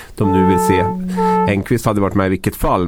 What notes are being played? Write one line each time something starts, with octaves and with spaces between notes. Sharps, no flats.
F#3 A4
A4